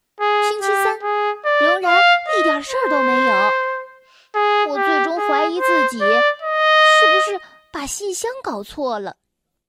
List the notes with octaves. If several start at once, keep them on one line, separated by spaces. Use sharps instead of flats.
G#4
G4
G#4
D5
F5
D#5
C5
G#4
G4
G#4
C5
D5
D#5